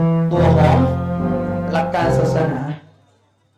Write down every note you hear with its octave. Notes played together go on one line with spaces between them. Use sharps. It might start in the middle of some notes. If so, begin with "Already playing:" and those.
Already playing: E3
F1 F2 C3 E3
F3
G1 G2
C2 C3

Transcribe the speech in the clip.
ตัวของหลักการศาสนา